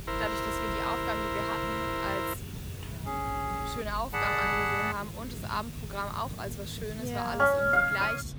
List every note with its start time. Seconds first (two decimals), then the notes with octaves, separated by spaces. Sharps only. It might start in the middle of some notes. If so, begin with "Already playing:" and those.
0.07 E4 A#4 C5
3.06 C#4 G#4
4.13 G#4 D5 F#5 A5 B5
7.40 C#4
7.73 F5
8.01 D#6